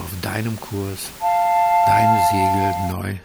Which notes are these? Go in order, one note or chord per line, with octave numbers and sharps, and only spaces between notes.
F5 A5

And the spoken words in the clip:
auf deinem Kurs deine Segel neu